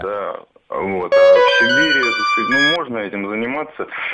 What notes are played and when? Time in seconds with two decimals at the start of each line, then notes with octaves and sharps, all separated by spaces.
1.12 C#5
1.36 B4
1.48 G6
1.69 F#6
2.03 D6
2.52 G#6